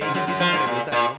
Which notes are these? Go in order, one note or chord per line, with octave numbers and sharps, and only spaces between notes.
G#2
F#2
F#2
F3
G#2
A#2
A#2